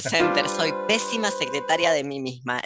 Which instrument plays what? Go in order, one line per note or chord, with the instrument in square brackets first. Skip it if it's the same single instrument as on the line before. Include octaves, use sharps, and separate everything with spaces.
[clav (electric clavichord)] G3 D4 [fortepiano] F4 [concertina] B4 [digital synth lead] C5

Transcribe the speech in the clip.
Center. Soy pésima secretaria de mí misma.